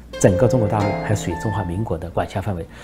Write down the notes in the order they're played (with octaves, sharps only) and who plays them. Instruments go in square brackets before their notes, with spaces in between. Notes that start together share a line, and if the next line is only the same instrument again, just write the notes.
[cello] D3 E3 [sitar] C5
[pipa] C3 G#4 F5
[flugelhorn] A5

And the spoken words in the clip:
整个中国大陆还属于中华民国的管辖范围。